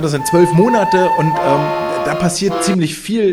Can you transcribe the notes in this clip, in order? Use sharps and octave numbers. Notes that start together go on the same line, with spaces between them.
A5
F4 C#5 D#5
E3 F4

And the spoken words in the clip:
Das sind zwölf Monate und ähm, da passiert ziemlich viel.